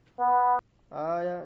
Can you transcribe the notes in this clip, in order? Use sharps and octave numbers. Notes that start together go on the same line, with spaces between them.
B3